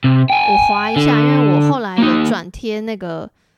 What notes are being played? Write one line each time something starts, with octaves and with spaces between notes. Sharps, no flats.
C3
G5 G#5
D3
A#3 D#4